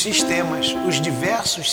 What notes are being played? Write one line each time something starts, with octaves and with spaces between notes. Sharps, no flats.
D#4
C4 E4
C4 E4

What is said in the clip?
sistemas, os diversos